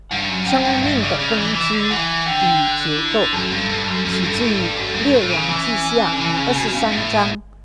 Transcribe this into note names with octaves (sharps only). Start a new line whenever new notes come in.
G2 F#5
F#2
F#2 G5
G5
G2 F#5
G2 E5
C#3 D5
C#3 C#5
E3 D5
E3 E5
D3
E3 F#5
D3 G5
F#5
D5
E4
F#2 A4
G2
G2
F#2
F#2
G2
A2
G2
F#2
G2
A2
C#3
E3 C#4
D3
E3
C#3
B2
G2
A2 B3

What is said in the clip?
生命的根基与结构，起自于《列王记下》二十三章